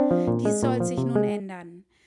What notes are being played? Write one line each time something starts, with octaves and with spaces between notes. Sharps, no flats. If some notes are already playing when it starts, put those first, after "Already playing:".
Already playing: C4 D4
F3
A#2
G#3
A#2
F3
C3
G#3